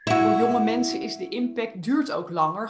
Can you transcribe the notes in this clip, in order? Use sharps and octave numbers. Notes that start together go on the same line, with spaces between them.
E4 F#4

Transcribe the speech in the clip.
Voor jonge mensen is de impact duurt ook langer.